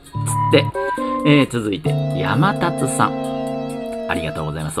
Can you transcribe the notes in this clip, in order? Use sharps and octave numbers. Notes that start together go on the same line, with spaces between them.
A2 D3 B5
G4 C#5 B5 G6
B3 D4 C5 C6
D3 A#3 C4 E5